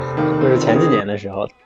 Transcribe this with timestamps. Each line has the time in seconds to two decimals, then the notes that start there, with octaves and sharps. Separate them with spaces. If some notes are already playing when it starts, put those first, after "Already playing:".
Already playing: F1 D#2 C4
0.16 D#3 A#3
0.35 D#4
0.41 C4
0.54 F4
0.67 D#3
0.73 G#4